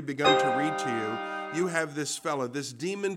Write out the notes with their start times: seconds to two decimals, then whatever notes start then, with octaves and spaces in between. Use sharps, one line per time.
0.25 G3 D#4 G4 C5 F5 G5 D#6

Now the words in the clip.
begun to read to you, you have this fellow, this demon